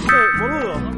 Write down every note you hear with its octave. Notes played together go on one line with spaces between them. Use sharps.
D#6 E6 G6 A6 B6 C#7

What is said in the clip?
Eh, boludo,